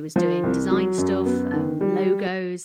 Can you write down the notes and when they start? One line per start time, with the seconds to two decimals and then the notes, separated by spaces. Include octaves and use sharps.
0.16 F3
0.43 C2
0.71 F#3
0.98 F#2
1.25 B3
1.53 D#3
1.81 G3